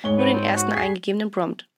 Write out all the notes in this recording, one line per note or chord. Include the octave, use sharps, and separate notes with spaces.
G#2 C#5 G7
B3
C4
F#4
G#4 B6 C7